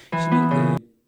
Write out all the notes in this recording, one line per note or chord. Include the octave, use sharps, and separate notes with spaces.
E3
B3
C#3